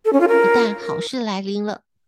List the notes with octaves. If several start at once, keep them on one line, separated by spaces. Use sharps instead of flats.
A4
C#4
F4
A#4